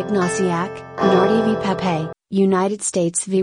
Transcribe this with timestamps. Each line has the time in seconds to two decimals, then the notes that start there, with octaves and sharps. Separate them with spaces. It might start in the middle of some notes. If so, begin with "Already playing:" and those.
Already playing: F2 C3 G3
0.22 A4
0.98 F2 C3 E3 G3